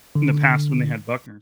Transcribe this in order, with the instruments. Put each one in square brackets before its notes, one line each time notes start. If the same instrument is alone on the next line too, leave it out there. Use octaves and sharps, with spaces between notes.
[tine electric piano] D3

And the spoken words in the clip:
in the past when they had Buckner.